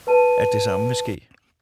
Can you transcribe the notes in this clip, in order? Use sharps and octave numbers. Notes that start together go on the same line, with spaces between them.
B4 A5 D#7